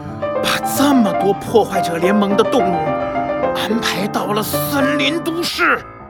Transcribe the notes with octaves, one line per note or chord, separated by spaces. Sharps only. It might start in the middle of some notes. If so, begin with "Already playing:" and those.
Already playing: D3
A2
D5
A2 C5
A2 G5
D5
C4 F5
D5
F5
D3 G5
G2
G3 F5
G3 C5
C3 D5
D5
F2 F5
G5
C3 D5
D5
C3 F5
D5
F2 C5
A3
D3
D3
D3 D5
C4 D5